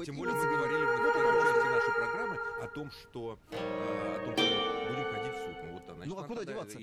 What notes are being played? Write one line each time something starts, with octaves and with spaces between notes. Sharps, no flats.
G#4 A#4 F6
A#2 F3 G3 D#4 C#5
C4 A4 A#4 D5 F#5 G5 D6